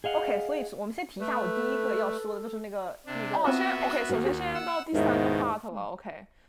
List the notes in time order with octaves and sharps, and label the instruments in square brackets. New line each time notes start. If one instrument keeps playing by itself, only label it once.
[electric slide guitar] G#4 D#5 F5 F#5
[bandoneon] A3 [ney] A4 [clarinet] B4
[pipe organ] C3 D4
[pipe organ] B3 F#4 E5 [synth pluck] C4 F4
[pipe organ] D#2 [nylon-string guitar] A#3 F#4
[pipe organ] F#5 E6
[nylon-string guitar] D#2 E4 A#4 [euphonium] G#2 [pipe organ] B2 D#3